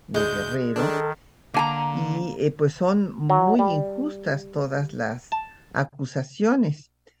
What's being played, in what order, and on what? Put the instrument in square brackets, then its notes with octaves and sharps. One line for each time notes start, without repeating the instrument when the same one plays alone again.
[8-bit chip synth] D2 G6 [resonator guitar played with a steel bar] G#3
[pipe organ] D#3 [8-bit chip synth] D4 [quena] A4
[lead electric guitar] D3 [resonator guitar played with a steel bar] A#3 G#5 A#5
[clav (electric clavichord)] F#3
G3
A5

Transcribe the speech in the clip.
de Guerrero y eh, pues son muy injustas todas las acusaciones